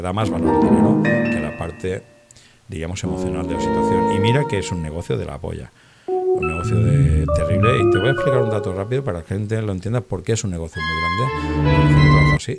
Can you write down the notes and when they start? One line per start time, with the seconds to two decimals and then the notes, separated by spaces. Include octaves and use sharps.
0.21 F#1 E2
0.44 D#4 G4 A#4 A5 A#5
0.62 B1 E2 A2 G#3 A3 B3
0.79 D#3
1.04 A#2 D5 A6 A#6 D#7
1.25 E7
3.05 F#2
3.50 A1 A#4
6.08 F#4
6.43 E6
6.64 A2
6.86 C#3
7.03 D#2
7.28 D5
7.50 G#2
7.63 D#6
7.80 F4
7.95 F#6
8.18 C#5
8.33 G#4
10.75 C6 G#6
11.25 D#2 D3 A4
11.64 C2 E4 B4
11.94 B1 C6 B6